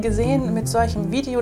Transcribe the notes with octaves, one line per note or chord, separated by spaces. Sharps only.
G1
D#3
F3
C3
E2
E3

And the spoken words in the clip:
gesehen mit solchem Video.